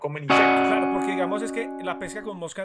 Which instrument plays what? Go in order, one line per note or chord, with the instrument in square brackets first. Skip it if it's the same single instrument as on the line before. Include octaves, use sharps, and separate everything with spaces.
[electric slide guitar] C#4 F#4 D5 D#5 F#5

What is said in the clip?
comen insectos. Claro, porque digamos es que la pesca con mosca